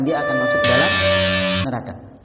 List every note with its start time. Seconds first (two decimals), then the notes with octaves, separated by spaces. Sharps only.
0.12 D5
0.65 F#2 F#4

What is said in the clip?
dia akan masuk ke dalam neraka.